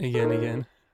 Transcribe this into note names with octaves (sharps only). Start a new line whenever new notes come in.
D#4 A4 A#4 C#5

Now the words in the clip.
Igen, igen.